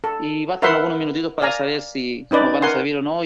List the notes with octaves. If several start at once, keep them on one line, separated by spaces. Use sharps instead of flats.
A4
A#4 B4 E5 F#5 B5 C6
D5 F5 G#5 A#5
C#4 D#4 B4 D5
A#4 F#5 G#5 C6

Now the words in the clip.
Y bastan algunos minutitos para saber si nos van a servir o no.